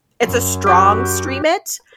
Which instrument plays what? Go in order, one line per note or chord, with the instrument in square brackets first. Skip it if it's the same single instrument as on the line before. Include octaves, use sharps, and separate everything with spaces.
[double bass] F#2
[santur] F#4 G4